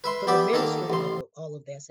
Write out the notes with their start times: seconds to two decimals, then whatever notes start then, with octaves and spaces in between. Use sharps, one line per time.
0.04 B4 E5 C6
0.27 B3 G4 D5 E5
0.53 D#3 A#3 A4 A5
0.90 A1 C6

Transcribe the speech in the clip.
for the ministry of all of this.